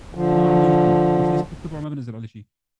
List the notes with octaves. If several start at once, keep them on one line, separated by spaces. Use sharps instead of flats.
D3 F3